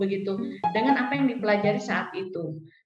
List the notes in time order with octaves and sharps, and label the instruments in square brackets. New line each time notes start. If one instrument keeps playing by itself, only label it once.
[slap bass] F3
A#3 C#4
[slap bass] F3 [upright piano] G#5
[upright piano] A5
[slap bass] A#3 C#4 [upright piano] G#5
[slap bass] D#3
G3 A#3
[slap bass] D#3 [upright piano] G5
[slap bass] G3 A#3